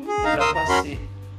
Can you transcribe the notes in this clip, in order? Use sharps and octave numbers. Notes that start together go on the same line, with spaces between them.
G#4
D#4 F5 A#5
A#4 C6 D#6 E6
A#5
C#4 F#4 A#4 B5 C6